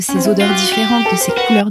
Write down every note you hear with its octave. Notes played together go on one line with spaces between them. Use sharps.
C#4
C4
E4
F4 F#4
G4
F#4
G4
A4
C5
A#4
F#4 B4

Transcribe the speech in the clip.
ces odeurs différentes, de ces couleurs